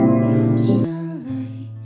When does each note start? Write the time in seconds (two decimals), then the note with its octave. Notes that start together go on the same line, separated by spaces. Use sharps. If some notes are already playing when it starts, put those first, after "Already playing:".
Already playing: A#2 C#3 G3 C4 E4 G4
0.27 C#3
0.68 G3 C4